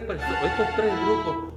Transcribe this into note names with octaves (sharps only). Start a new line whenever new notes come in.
C#4 F5 F#5 A5
E4